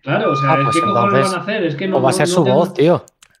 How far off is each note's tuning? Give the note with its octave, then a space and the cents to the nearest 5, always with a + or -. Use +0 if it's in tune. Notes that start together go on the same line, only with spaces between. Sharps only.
D#6 -40
E4 -45